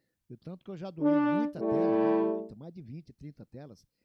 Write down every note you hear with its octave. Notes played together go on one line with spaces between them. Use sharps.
D4
G3 A3 E4